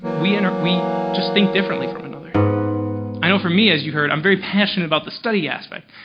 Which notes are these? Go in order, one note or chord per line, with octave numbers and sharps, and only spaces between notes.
E3 F#3 A#3
G#2 B3